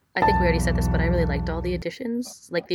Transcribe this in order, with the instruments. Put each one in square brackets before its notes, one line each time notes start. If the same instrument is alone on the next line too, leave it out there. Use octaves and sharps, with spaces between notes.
[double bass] B1 E2 [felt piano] A5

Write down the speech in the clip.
I think we already said this, but I really liked all the additions, like the